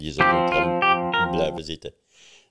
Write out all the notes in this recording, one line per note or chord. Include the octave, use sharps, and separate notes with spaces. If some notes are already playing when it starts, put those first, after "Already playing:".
F3 C4 G4
F4
G4
A#4